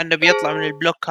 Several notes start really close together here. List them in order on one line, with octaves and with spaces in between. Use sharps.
C5 A5 G#4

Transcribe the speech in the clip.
إنه بيطلع من ال block